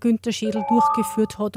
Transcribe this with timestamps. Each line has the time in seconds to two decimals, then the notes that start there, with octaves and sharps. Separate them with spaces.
0.45 C#5
0.56 G#5
0.67 A5
0.79 D6
0.90 D#6